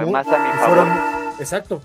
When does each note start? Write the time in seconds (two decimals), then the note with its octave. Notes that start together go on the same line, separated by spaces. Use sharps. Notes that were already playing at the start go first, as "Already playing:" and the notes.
0.24 D4 E4 A#4 A5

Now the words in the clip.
más a mi favor. exacto,